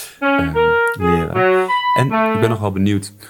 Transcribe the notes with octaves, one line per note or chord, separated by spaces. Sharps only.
C#4
A#4
G#4
F#3
B5
A3